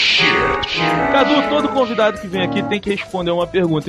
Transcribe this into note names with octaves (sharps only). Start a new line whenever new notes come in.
G4 G#4 C#5 F#5 A#5
D#3 E3 D#4 F4 G#4
B3 C#4 D4 D5 E5 F#5
G#3 A4
D#5
A#2 D#3 C#4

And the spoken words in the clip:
Cadu, todo convidado que vem aqui tem que responder uma pergunta.